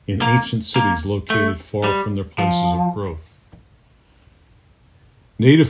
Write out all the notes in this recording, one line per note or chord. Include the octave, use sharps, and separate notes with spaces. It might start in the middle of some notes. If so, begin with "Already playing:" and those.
A#3
A#3
A3
G3
F3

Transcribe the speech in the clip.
in ancient cities located far from their places of growth. Native